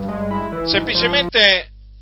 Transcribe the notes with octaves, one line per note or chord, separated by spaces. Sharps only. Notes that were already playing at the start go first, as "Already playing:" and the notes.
Already playing: G2
G#3
E4
E3
G#2
F3